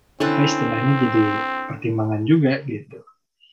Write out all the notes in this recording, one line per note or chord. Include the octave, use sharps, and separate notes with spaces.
D3 C4 C#4 E4 B4 A6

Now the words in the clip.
apa istilahnya jadi pertimbangan juga gitu